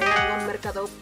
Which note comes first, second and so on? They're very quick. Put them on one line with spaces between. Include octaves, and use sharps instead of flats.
G4 D#5 G#4 F#5